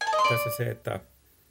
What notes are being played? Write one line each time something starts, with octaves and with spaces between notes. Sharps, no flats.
G#5
A5
D#5
C6
D5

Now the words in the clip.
tässä se, että,